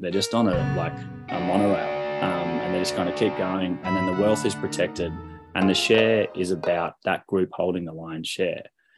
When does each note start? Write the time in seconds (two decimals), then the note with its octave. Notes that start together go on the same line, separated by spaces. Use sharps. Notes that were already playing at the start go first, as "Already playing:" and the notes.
0.12 A#4
0.53 F#2 A#2 C#3 B3
1.29 D4 F#4
3.84 F2 G#2 F#3 E5 B5
4.16 D3 A3 D4 F#5
4.67 D#4 A#4
4.97 E2 A4
5.61 G#3 F4 F5
5.94 C5 D#5
6.63 B4 D#5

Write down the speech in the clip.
They're just on a like a monorail, um, and they just kind of keep going. And then the wealth is protected, and the share is about that group holding the lion's share.